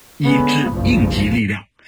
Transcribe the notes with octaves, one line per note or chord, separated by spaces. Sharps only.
D3 G#3 B3 C#4
F#1 B1 G2 F3